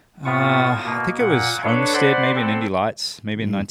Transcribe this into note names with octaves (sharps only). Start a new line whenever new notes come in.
A2 B3 F4 C#6
B2 A#3
A#2 F#5
D4 A4 B4 C#5
C5 D5 F#5 B5 C6
C4 A4